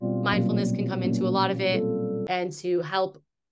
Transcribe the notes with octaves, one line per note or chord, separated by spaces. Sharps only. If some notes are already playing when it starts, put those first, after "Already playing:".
Already playing: B2 G3 C4 F4
A#2 F#3 A#3 C#4
A#2 F#3 A#3 C#4
G3 C4 F4 A4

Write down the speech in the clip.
mindfulness can come into a lot of it and to help